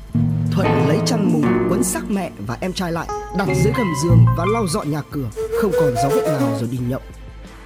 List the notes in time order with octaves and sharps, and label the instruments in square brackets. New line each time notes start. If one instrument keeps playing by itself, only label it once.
[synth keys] A2 D#3 A#3
[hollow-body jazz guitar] E2 D#4 A4
[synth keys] A#3 D4
[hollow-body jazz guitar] A#2 F#3
[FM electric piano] G#4
D2 C3 F#3 C#4 C7
B5 C6
A#1
C5
C6 D6
[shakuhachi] A4
A#4
B4
F5
A4
D#5
C#4